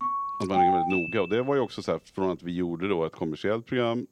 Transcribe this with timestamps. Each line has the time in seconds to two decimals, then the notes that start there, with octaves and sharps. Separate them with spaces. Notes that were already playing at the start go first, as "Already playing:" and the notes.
0.01 C#6
0.54 G5
0.90 E7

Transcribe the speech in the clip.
Att man är väldigt noga. Och det var ju också så här från att vi gjorde då ett kommersiellt program